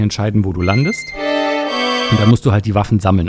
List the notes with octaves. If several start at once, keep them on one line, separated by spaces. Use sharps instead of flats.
C7
D4 G4 A4 D#5
B3 C#5 E5 C#6 D6 G6